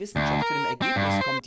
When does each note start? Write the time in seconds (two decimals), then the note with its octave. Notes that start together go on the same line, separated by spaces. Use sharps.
0.16 D2
0.42 A#4
0.82 C4
0.96 G2
1.21 C5